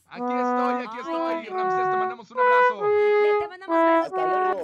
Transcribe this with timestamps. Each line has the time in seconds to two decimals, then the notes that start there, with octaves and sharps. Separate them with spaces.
0.18 B3
1.06 E4
1.49 F#4
2.37 B4
2.81 G#4
3.69 E4
4.13 F#4